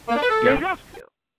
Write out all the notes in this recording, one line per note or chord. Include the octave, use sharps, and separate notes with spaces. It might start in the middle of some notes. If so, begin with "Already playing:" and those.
A#3
D4
B4
A4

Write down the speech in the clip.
Yeah. they have to.